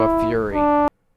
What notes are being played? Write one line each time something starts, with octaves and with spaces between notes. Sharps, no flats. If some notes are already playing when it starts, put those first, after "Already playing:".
Already playing: E4
D4